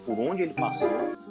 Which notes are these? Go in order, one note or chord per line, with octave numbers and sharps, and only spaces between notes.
F5
C3 D#3 F#5 G5 D7
E4 F4 G4 G#4 D5
D#4 F4 C#5